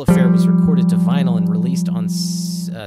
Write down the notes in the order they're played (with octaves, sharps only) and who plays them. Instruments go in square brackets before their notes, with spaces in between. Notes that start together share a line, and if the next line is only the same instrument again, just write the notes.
[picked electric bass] F3 G3